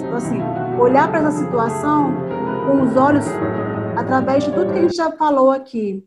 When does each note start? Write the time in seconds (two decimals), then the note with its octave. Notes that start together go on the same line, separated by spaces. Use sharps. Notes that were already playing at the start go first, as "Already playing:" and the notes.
Already playing: C3 F#3 A3 D#4
0.08 D#3
0.24 B2 E4
0.40 A3 F4
0.56 B2 F#4
0.72 F#3 G4
0.87 C#3 G#4
1.03 G#3 A4
1.19 C#3 A4
1.35 F3 G#4
1.51 C#3 G4
1.67 A3 G#4
1.83 C#3
1.99 F3
2.15 C3
2.30 G#3 A#4
2.46 C3 B4
2.62 D#3
2.78 A2
2.94 A3
3.09 A2 A#4
3.26 F#3 G#4
3.41 A2 C#5
3.58 G#3 D#5
3.74 A2 D#5
3.89 F3
4.05 G3
4.21 A#2
4.37 A#2 D5
4.53 G3 C#5
4.68 A2 C5